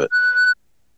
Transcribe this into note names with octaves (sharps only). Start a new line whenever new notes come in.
F#6